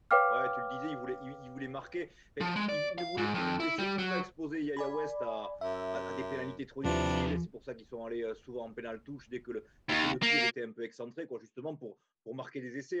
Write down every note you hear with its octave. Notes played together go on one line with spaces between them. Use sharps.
B4 C#5 F5 G5 D6 F6
F3
G#3
D5
F5
G#2
F2
E4
G3
F#3
D5 G#5 B5
F#2 E5
D#2 C3 F3 D4 E4 F4 B4
D#2
A#3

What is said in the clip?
Ouais, tu le disais, il voulait, il, il voulait marquer. Enfin, il, il, ne voulait, il voulait surtout pas exposer Yaya West à, à, à des pénalités trop difficiles. C'est pour ça qu'ils sont allés souvent en pénal touche dès que, le, dès que le tir était un peu excentré, quoi, justement pour, pour marquer des essais.